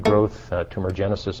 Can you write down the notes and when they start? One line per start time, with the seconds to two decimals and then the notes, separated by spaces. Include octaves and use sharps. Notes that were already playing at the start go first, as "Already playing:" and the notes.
0.06 A3